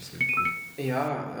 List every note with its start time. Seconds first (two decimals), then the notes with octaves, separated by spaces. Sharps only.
0.21 C#7
0.29 D#7
0.37 E6
0.45 C#7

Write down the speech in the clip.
ich sehr cool. Ja,